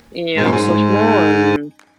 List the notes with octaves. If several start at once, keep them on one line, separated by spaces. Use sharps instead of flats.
G#2
F#2
G#2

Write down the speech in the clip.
Et euh, me semble, franchement, euh,